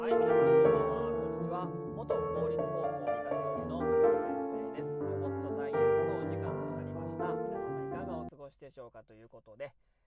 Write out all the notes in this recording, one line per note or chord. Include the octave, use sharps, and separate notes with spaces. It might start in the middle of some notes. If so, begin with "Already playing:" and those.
Already playing: A#3
F4 A4
E3
G4 A#4
C#3
G4 A#4
D2 A4 C#5
A#3
E3
F3
D3
D2
E1 A4 C#5
F3 A#4 D5
D3 C#5 E5
D4 D5 F5
A3 D5 F5
D3 C#5 E5
E2
D4 G4 A#4
A#4
A3 F4 A4
C#4
A3
D3
G2
C#4
A3
G1 G4 A#4
E3
G2
G1
G1
E3
A#3 F4 A4
G3
G4
C#3
E2 F4